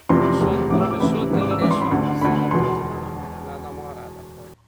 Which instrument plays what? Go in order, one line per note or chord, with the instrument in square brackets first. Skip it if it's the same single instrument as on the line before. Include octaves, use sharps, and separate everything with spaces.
[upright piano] F1 F2 C3 E3 C6
E1 D2 C3
A1 A2 E3 D6
E6
D6
D2 C3 E3 B5
G#1 G#2 E3
D6
E6
G#1 G#2 E3 D6
C6
B5
D2 D3 C6
D2 D3 B5
E1 E2 B2 C6